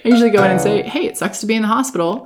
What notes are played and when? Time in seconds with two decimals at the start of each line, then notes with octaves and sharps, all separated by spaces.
0.11 F5
0.37 D2 C#3 E3 F#5